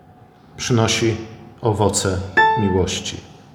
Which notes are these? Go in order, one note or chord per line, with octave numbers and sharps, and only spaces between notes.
A4 A5 A6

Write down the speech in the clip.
przynosi owoce miłości.